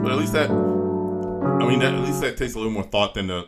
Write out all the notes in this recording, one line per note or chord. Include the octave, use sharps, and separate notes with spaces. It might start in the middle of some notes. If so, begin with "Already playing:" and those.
Already playing: A2 G3 D4
G2 F#3 A3 D4
C#3 F#3 C#4